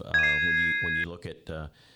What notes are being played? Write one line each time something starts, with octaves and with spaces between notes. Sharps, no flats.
G#6 C7 D#7